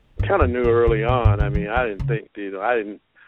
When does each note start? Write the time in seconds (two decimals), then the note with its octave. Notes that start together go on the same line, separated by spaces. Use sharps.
0.19 G#2
0.41 F2
0.64 G#2
0.87 C#3
1.09 A#2
1.25 G#2
1.40 C#3
1.55 F3
1.76 D#3
2.00 C#3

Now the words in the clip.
kind of knew early on. I mean, I didn't think, you know, I didn't,